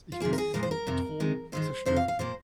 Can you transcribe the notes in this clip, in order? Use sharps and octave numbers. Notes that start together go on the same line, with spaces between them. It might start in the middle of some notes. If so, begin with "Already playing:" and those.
F4
C3 D#3 A#3 G#4
A#4
G#4
A#2 F3 G#3 A#4
C5
A#4
F2 C3 D#3
C3 D#3 G#3
G#2 D#3 G#3 C5
F2 C3 F3 C5
F5
F5
A#2 F3 A#3 C5